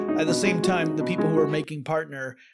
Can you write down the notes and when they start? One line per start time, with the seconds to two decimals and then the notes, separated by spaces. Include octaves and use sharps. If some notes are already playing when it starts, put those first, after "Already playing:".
Already playing: G#3 F#4
0.08 D#4
0.27 B2
0.46 G#3
0.63 F#4
0.81 D#4
1.00 B2
1.18 G#3
1.36 F#4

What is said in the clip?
At the same time, the people who are making partner